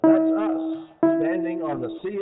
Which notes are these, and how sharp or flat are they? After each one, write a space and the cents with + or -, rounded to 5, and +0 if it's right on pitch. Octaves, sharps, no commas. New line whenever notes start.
E4 -45
E4 +0